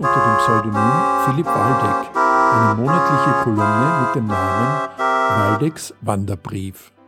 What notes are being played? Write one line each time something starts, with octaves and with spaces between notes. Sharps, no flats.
F4 G#4 C#5
C#4 G4 C5
A#3 C#4 G4 C5
C4 E4 G4 A#4
C#4 F4 G#4 C#5
E4 G#4 C5 F5
C#4 G4 C5 E5
C4 G4 A#4 E5